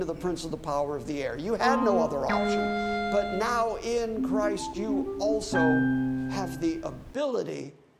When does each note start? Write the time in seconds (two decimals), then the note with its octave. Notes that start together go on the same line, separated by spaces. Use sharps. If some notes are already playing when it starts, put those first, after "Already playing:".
1.61 A#3 A5 C6 D#6
2.29 G#3 F5
4.16 C4
4.28 C4
4.41 E4
4.59 A5
4.74 F4
4.86 C#4
5.04 G4
5.23 D4
5.52 C3 G#5 G6